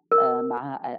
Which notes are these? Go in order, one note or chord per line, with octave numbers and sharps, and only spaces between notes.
A#4